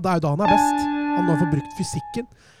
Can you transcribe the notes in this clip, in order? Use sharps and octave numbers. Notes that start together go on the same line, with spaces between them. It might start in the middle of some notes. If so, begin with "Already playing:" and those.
D4 G#5 A5